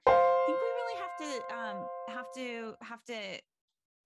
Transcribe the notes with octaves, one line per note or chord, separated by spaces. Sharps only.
C5 F5